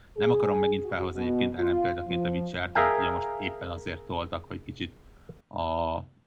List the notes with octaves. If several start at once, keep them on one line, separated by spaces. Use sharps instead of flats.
G#4
F#4
B2
F4
F3
G#4 A#4 E5 F5 G5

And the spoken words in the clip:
Nem akarom megint felhozni egyébként ellenpéldaként a witcher amit ugye most éppen azért toltak, hogy kicsit a